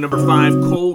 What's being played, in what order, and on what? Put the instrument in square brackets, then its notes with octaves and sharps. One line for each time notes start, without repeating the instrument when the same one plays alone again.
[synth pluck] C#3 F#3 C4 F#4 C#5 [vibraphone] D#4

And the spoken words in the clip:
number 5, Coal